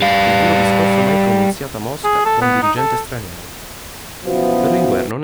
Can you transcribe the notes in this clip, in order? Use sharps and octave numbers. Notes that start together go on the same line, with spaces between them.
G3 F5
G#4
A4
B3
D#4
A4
F#2 B2 E3 F3 B3